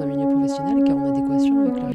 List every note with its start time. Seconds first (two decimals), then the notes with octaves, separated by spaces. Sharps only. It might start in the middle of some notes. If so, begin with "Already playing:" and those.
Already playing: C#4
0.49 C#4
1.66 B3